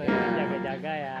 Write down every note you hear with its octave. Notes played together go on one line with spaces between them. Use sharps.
F#3 G3 A#3 F4